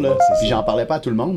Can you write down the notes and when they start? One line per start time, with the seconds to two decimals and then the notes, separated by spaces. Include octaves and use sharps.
0.09 C5
0.20 F5
0.31 D#5